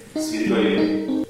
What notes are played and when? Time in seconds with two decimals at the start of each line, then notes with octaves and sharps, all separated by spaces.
0.16 D#4
0.47 G3
0.78 D#4
1.08 C4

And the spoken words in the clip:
святой